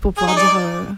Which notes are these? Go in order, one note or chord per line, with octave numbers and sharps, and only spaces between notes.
G#4
D#4
D5